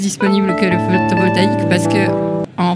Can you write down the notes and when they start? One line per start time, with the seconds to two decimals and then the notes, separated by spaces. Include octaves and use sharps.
0.21 B4
0.26 A3 A4
0.49 D4 E5
0.71 A2 A5
0.94 A2 A5
1.17 G3 A5
1.39 D4
1.62 E3
1.85 E3
2.08 G3